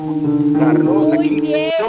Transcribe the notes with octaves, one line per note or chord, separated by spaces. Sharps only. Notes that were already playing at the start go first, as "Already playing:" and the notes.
Already playing: D#3
D4
D3 D4
D4
D#3 D4
F4
D#3 A4
D4
D4
A4
A4